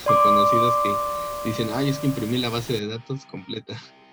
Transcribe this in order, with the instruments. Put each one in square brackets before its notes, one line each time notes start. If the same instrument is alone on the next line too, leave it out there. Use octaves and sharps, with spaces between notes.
[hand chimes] D5 C6 D6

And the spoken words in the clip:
conocidos que dicen, ay, es que imprimí la base de datos completa.